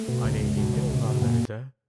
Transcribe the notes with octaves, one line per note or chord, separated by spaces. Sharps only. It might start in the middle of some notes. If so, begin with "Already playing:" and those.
Already playing: A3
B2
C#2
C#2
B2
C#2
C#2
B2
A#2